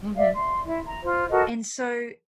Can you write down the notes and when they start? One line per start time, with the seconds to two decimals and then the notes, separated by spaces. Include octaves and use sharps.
0.15 D5 E5 F5
0.34 C6
0.65 E4
0.86 A#5
1.02 F4 C5
1.30 F#4 A4 A#4 D#5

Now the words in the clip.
Mm-hmm. And so,